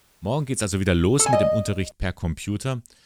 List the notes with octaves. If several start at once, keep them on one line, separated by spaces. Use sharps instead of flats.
A4
G#5
D#5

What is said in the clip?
Morgen geht es also wieder los mit dem Unterricht per Computer.